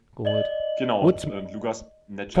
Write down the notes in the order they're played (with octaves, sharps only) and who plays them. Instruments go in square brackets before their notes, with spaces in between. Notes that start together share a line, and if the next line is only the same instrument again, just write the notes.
[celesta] D5 D#5 F#7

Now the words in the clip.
geholt. Genau, und, und Lukas Netscher.